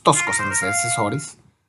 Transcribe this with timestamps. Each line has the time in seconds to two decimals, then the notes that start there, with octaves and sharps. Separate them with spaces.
0.15 F4
0.27 A#4
0.39 C5
0.50 A#4
0.62 F5